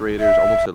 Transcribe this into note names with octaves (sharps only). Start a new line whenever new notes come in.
E5